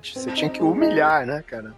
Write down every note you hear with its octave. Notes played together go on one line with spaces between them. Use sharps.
C4
D#4
G#3
D#4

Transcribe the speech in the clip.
Você tinha que humilhar, né, cara?